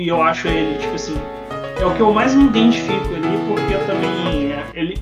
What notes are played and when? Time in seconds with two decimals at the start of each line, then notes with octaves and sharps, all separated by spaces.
0.13 B2
0.47 A3 C#4 G#4
0.82 B2 A4
1.16 A3 C#4
1.50 C#3 D#5
1.64 C#5
1.76 B4
1.85 E3 B3 E4 C#5
2.19 C#3 D#5
2.54 E3 B3 E4
2.88 C#3 A4
3.23 E3 B3 E4
3.57 C#3 G#4
3.81 G#4
3.91 E3 B3 E4
4.03 B4
4.26 A2 C#5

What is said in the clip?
e eu acho ele, tipo assim, é o que eu mais me identifico ali, porque eu também. É, ele,